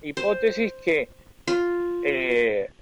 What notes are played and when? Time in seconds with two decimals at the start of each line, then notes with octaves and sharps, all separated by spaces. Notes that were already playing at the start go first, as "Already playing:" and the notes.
0.17 C5
1.48 F4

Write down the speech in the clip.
hipótesis que eh,